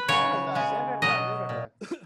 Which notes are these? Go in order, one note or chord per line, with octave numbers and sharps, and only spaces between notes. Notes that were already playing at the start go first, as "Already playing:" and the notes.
Already playing: B4
C#3 F#3 C#5
C#3 G#3
B2 F#3 D#5
A#2